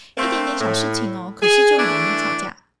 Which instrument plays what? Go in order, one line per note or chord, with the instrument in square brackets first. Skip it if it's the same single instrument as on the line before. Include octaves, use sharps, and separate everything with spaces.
[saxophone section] A3 A#3 C4
A2
G#4
E3 A3 D4